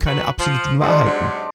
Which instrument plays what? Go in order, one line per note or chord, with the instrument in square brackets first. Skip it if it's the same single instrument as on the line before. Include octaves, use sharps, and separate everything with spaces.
[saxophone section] F#3 F#4 B4
F3
[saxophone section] E2 B2 F3 [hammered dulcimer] G#3 D4
[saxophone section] G#2 C3 F#3